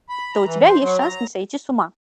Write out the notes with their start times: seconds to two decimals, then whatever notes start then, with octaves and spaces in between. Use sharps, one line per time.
0.09 B5
0.33 A#5
0.45 E3
0.67 C5
0.81 F#3
1.00 A#5